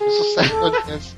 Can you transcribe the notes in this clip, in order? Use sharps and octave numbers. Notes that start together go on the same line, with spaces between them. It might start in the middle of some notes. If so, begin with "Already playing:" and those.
Already playing: G#4
A4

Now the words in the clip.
Fez sucesso na audiência.